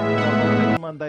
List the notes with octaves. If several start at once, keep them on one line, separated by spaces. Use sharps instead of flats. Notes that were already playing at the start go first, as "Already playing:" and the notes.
Already playing: A2 G#3 B3 E5
A2 F#5
A2